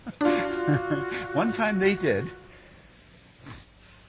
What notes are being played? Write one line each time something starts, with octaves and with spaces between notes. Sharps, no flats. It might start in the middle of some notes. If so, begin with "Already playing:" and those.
D4 F4 F#4 D5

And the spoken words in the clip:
One time they did.